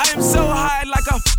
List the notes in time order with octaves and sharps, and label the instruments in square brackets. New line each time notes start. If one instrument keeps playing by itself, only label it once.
[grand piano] A#1 A#2 F3 C4 F#4 [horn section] D#3